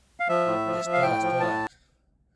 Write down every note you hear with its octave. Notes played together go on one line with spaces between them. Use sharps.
F5
F3 E5
A2
F3
F3
F5
A2 G5
F3
A2 A5